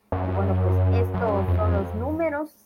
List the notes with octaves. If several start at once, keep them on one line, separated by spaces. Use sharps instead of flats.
F#2
F#2
F2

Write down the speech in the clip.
Y bueno, pues estos son los números,